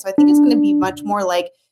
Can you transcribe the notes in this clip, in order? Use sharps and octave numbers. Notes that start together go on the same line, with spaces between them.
D4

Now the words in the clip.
So I think it's going to be much more like